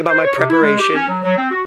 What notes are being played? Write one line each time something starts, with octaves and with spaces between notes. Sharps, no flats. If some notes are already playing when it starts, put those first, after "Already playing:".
C5
C#5
C3
E4
G#3
G4
C#4
F#3
F#3
C4
F#4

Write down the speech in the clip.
about my preparation,